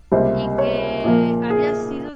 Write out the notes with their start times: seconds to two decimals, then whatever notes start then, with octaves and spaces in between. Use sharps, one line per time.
0.12 C#2 C3 G3 A#3 C5
0.58 C#5
1.04 A#2 F3 A#3
1.50 G#4